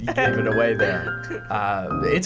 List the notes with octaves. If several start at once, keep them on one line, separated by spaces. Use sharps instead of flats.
A#2 G3 C4 G6
G#6
G6
F6
C#2 C3 D#3 A#3 D#6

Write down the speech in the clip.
you gave it away there. Uh, it's